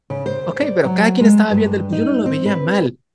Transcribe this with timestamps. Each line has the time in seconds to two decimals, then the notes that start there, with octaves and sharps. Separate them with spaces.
0.10 C#3
0.26 C5
0.62 D5
0.85 F#3
1.21 G#3
1.50 G2
1.92 D#4
2.26 C4
2.46 B4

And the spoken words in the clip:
ok, pero cada quien estaba bien del, pues yo no lo veía mal,